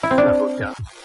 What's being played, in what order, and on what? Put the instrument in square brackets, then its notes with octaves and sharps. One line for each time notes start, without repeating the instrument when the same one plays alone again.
[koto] E4
C4
D4